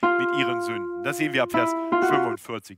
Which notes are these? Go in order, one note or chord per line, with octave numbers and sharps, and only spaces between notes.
F4
E4
F4
F#4
F4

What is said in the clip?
mit ihren Sünden. Das sehen wir ab Vers 45.